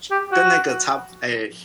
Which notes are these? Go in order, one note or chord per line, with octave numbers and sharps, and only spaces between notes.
G4
F#4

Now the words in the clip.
跟那个差哎